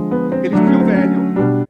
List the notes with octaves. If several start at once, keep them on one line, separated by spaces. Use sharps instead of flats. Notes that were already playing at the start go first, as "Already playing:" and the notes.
Already playing: D3 F3 G#3
B3
C4
D3 F#3 A3 D4
C#4
C4
C#4
B2 G3 D4